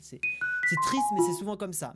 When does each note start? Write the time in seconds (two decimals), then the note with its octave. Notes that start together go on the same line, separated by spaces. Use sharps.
0.23 D#7
0.41 F#6
0.63 B6
0.77 C6
0.97 G#5
1.19 F4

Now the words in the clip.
C'est triste, mais c'est souvent comme ça.